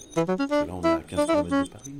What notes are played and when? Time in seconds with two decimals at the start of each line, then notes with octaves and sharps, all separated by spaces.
0.17 E3
0.28 F#3
0.39 C#4
0.51 D4
0.84 E4
1.18 D4
1.29 E4
1.35 D4
1.51 C#4